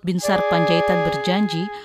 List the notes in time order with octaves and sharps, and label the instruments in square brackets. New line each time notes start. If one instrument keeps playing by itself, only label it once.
[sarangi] G#4 [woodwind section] D5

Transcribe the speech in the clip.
Binsar Panjaitan berjanji